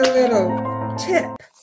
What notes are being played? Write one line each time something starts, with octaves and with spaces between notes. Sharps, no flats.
C4 F5
A3
F#5
A2 A5
C4 A#5
A2 C6
A2 A#5
A2 A5
C4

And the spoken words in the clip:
little tip